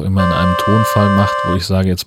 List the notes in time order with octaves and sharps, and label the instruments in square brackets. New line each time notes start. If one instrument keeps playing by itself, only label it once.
[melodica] C5 D5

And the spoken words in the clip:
immer in einem Tonfall macht, wo ich sage, jetzt